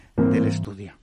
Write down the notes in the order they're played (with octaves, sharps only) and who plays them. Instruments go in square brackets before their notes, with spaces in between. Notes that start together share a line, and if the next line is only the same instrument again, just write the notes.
[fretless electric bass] G#2 E3 G3 [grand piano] A#3 C4